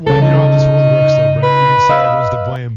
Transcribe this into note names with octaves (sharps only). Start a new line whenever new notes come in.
C2 C#3 A4
D#4
B4
D#5 F5 E6